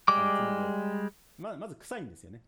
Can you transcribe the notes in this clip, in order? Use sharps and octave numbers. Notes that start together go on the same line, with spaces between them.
G3 G#3 D6